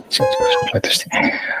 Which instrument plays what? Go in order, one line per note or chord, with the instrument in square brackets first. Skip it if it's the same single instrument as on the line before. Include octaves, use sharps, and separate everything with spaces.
[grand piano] C5 [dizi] G#5
[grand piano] B4 [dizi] A5
[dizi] G#5